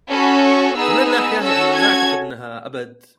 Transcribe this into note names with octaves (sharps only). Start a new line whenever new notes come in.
C#4 F#4 A4 B5
C#6
B3 D#4 G#4 E6
E6
C#4 F#4 A4 E6
G#6